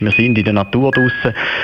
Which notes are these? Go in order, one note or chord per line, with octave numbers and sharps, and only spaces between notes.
D#7
G#6